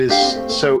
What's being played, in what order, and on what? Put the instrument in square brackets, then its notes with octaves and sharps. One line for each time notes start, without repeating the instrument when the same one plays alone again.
[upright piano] A3 [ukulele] D4 G4 F5
[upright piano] C4
A3
A3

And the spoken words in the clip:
is so